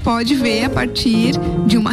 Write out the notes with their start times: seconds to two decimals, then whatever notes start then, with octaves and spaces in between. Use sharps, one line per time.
0.29 D#4
0.40 C#4
0.51 A#3
0.61 C4
0.71 G#3
1.14 F3
1.24 D#3
1.35 F3
1.45 D#3
1.56 F3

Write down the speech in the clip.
pode ver a partir de uma